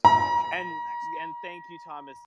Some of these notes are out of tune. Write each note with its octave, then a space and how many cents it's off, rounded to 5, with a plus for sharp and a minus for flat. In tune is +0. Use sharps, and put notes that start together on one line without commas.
A#5 +35